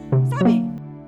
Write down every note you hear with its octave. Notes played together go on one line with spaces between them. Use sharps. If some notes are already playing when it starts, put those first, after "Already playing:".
C3
F#3 A#3